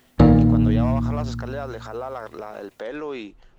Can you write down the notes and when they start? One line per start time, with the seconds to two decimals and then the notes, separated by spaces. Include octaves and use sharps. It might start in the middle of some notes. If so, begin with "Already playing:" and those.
0.19 B1 A#2 D#3